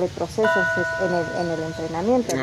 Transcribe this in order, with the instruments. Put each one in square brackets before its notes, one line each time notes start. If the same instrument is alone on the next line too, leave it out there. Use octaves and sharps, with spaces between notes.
[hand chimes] E5 B5 F#6